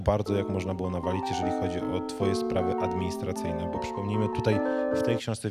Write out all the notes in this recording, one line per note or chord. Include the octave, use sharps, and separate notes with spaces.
A3 D#4 F#4 A4
C4 G4 A#5
C6
C4 G4 A#5
A5
G5
F#5
C4 D#4 A4 D#5
C4 D#4 A4
A#3 F#4 A4
A#3 F#4 A4 F#5
A#5
A3 C4 G4
A3 C4 G4 A5
D5
C5
A5
A#3 F#4 A4 A#5
C6
A#3 F#4 A4 A#5
A5
C4 D#4 A4 D5
C5
D5
C4 D#4 A4 C5